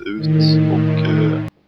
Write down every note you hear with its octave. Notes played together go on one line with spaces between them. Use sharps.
A2 D#3